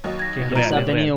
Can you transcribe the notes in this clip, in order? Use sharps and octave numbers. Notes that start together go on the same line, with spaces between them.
D#2 F#3 D#4
G#6 A#6
A#1 F4 A#5 D7
G#2 G4 C#5 F#7